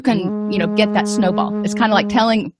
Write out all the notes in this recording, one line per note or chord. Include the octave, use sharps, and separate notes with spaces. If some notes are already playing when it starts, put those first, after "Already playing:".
E3
F#3
G#3
A3
G#3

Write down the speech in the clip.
can, you know, get that snowball. It's kind of like telling